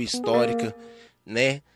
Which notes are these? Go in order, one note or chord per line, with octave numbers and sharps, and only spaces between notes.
B3
G#4
A#3